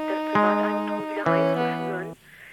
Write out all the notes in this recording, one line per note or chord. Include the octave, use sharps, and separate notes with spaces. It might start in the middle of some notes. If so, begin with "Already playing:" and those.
Already playing: D#4
G#3
E3 C#4
B3